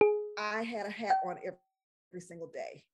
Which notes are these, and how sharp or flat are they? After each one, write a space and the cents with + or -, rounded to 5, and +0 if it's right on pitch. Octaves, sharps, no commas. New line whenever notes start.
G#4 +15
G5 -40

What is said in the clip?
I had a hat on every, every single day.